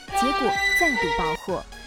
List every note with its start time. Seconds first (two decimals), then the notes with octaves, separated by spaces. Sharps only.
0.12 G4
0.49 B6
0.97 A#4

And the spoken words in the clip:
结果再度爆火。